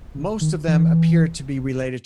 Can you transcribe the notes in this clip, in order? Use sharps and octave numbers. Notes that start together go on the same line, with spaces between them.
C#3
D#3
E3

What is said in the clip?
Most of them appeared to be related